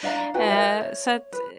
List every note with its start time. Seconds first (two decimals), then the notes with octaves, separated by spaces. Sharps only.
0.03 D4 D5 F5 A#5
0.34 F#4 B4 G5 G#5
0.50 A#4 C5 E5
0.81 C#5
1.33 B4